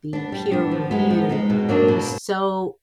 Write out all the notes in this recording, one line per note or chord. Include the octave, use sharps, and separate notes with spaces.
B3 D4
G3
B3 D4
F3
G#3 B3 D#4
F3
G#3 B3 D#4
B2
F#3 A#3 D4
B2